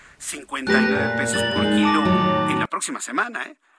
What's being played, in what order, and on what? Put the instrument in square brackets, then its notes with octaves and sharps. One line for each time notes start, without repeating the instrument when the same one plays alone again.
[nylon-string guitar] A3 G4 B4 [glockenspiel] F#6 A#6
[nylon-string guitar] A#2
[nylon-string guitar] A#2 G3 [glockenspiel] A6 F#7
[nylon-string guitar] G#3 D#4
[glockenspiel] A5 D6 A#6
[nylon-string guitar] A2 D#3 F#3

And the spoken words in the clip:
59 pesos por kilo en la próxima semana, ¿eh?